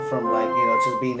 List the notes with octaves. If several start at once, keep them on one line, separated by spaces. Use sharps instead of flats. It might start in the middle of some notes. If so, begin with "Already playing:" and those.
Already playing: A4
C4 F4 C5 C6